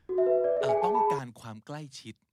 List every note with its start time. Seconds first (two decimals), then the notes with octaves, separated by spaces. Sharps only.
0.09 F#4
0.18 E5
0.26 B4
0.44 D5
0.57 G#4 E5
0.69 G#5
0.77 G#4 A5
0.95 G#4 B5